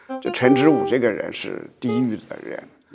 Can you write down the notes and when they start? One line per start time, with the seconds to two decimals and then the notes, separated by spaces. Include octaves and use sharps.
0.09 C4
0.26 F4
0.42 G4
1.88 G#4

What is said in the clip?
就陈之武这个人是地狱的人。